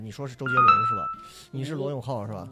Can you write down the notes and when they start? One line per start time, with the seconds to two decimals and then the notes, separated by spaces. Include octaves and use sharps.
0.46 F6
0.57 D#6
0.68 E6